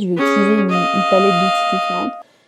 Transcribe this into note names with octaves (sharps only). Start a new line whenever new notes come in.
C#4 G#4
D#5 F5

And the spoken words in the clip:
Je vais utiliser une, palette d'outils différentes.